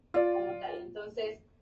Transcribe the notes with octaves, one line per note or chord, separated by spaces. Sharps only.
F4 D5